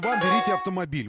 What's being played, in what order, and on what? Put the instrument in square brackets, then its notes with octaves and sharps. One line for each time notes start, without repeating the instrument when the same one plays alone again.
[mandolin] F5
G#5
C#5
F#4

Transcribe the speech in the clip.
вам берите автомобиль.